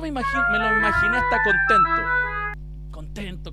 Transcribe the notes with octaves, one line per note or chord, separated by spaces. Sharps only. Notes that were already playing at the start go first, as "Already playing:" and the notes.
C#5
F5
A4
E4
F4
B4
A5
G5
E6
E4
B4
G#4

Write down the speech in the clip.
me, imagino, me lo imaginé hasta contento contento